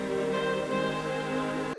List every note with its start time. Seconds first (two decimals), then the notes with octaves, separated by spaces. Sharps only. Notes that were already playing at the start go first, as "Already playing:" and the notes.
Already playing: D#3 G3 C4
0.31 C5
0.69 D#3 G#3 C4 C5
1.07 C5